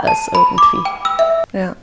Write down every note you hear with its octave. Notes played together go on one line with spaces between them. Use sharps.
A5
B5
D6
G5
E6
E5